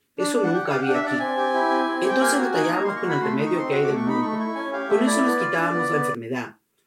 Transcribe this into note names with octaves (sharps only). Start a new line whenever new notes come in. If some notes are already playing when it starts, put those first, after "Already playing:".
D4
D4
F#5
G4
G4 F5
D4 F#5
E5
D4 D5
C4 G#5
G4
E4
C4
C4
G4
G5
A#3 G#5
F#4 G#5
D#4 G#5
A#3 A#5
A#3 C6
C#6
F#4
B5
A3 C6
D#4
C#6
C4 C6
F#4 C#6
A3 D6
C#6
D#4 B5
A3 C#6
E4 C#6
C#4 G#5
G4 F5
A3 E5
E4 D5
B3
F4
D4
B3
B3